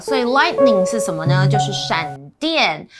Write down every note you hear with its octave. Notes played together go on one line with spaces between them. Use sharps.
A4
C#5
C#3
F#5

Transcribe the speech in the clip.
所以 lightning 是什么呢？就是闪电。